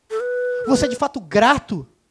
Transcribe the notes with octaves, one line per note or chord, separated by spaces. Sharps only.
A4
B4
A4
B4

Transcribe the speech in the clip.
Você é de fato grato